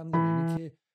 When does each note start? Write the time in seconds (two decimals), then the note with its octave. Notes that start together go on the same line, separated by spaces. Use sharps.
0.13 E3 B5